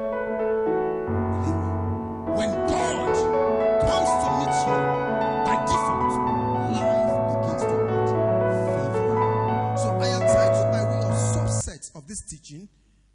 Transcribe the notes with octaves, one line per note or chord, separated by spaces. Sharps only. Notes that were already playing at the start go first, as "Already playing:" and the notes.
Already playing: A3 C#5
B4
A3
A4
E3 F#4
F#1
E3
F#1
E2 E4
F#4
E3
B4
F#4
E2 A4
C#5
A3
E5
E2 F#5
B5
C#3 A5
F#5
C#3 B4
F#5
A3
A5
A3 B5
B5
C#6
E1
B5
A1 A5
F#5
A2
E5
A1 C#5
C#5
A1
A4
A4
A1 F#4
E4
F#3
B4
F#3 C#5
A4
A1
B5
A5
A1 F#5
C#5
F#3
C#5
E5
A1 C#5
A1
A1